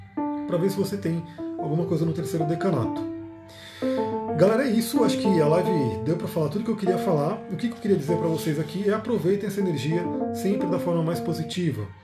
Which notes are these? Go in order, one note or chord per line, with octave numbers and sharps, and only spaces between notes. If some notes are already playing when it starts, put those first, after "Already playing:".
D4
E4
F4
G4
G4
G4
F4
F4
E4
D4
E4
C4
A3
A3
A#3
A#3
D4
C4
A3
A3
A3
A#3
A3
G3
A3
A3
D4
C4
A#3
C4
D4
C4
A#3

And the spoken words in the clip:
para ver se você tem alguma coisa no terceiro decanato. Galera, é isso. Acho que a live deu para falar tudo que eu queria falar. O que eu queria dizer para vocês aqui é aproveitem essa energia sempre da forma mais positiva.